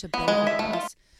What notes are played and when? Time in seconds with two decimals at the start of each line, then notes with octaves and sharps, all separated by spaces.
0.14 B3
0.28 G#3
0.47 E5
0.59 A3
0.73 F4